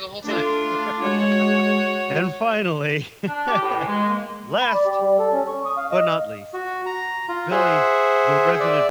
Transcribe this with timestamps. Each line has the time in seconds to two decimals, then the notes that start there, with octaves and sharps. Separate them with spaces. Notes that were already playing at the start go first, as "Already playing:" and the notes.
0.24 A3 D4 F4
1.02 G#3 F#4 C#5
3.28 D4
3.47 G4
3.62 A2
3.75 E3
3.87 G#3
4.06 A#3
4.62 B5
4.74 D5
4.85 G4
5.00 G3
5.19 A4
5.33 C#4
5.48 C#6
5.65 D#6
5.77 F5
5.91 D#5
6.54 F#4
6.86 A#5
7.29 F4
7.51 G#4 C5 E5 F#5
8.60 D5 E5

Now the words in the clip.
the whole time. And finally, last but not least, Billy, the resident